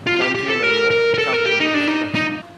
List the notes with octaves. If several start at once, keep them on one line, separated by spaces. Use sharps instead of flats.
F4
G4
G4
A4
A#4
A#4
A#4
A4
A#4
G4
D#4
D4
D#4
D#4